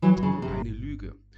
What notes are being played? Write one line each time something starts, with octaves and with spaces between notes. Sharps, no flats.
E3 F#3
C#3
C3